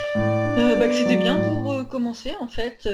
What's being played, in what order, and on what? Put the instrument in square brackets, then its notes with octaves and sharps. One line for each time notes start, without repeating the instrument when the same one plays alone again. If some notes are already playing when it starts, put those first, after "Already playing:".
Already playing: [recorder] D5
[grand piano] A2
D4
B3
F#3
A2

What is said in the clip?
bah, que c'était bien pour commencer en fait.